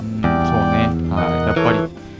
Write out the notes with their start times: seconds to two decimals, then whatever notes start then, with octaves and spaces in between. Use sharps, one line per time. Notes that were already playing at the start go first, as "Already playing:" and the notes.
0.24 E2 G3 D5 G5
1.18 A#4 D#5 F#5
1.56 E3 A4 A#4 C#5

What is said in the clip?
うん、そうね。はい。やっぱり、